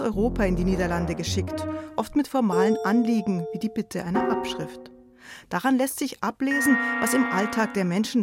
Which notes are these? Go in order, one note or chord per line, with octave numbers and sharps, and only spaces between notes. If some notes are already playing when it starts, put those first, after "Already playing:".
F1
D#2
F#2
D#4
A4 F5
B3 C4 F#4 G4 A#5
A#3 B3 C#4 A#6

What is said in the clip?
Europa in die Niederlande geschickt, oft mit formalen Anliegen wie die Bitte einer Abschrift. Daran lässt sich ablesen, was im Alltag der Menschen